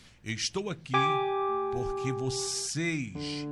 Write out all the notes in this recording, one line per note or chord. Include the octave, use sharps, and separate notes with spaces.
G4 G#5 D6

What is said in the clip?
Eu estou aqui porque vocês